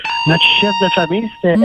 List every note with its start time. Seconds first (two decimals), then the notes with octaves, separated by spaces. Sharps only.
0.05 A5 A#5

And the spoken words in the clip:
notre chef de famille. C'était mm.